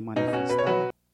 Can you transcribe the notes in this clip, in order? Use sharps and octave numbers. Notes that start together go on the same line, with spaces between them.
B2 D#4
D#4
B2 C#4 F#4
B2 B4
C#5
F#3 F#4 B4